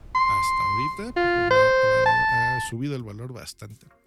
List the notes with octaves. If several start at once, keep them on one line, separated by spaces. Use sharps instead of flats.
C6
F4
C5
A5